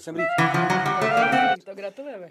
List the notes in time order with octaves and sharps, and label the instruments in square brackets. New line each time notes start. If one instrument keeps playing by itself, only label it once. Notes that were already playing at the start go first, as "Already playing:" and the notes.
[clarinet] E5
F5
[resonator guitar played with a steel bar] E3 [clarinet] F#5
[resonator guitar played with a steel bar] F3 [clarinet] F#5
[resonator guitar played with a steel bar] F#3 [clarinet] F#5
[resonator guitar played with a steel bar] G3 [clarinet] F#5
[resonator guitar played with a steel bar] A3 [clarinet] E5
[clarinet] F5
[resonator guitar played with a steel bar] A#3
[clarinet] G5
[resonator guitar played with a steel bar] C4 [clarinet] F#5